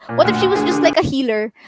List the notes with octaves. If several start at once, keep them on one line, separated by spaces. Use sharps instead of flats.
A#2
D2 F#4
D2
D3 G#4
D3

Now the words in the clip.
What if she was just like a healer?